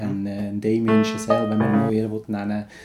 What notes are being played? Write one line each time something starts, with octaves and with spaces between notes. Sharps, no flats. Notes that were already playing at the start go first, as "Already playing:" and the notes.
A3
D#5
C2
C#3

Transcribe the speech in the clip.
ein, äh, ein Damien Chazelle, wenn man einen neuen nennen